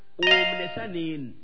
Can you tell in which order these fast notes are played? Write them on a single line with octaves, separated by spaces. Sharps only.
A#5 D#5 F5